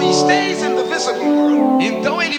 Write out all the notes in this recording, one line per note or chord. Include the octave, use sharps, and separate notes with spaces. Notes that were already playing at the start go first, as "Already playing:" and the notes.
Already playing: D3 F#3
F#3 A3
G3 B3
B3 D4
A3 C4
F#3 A3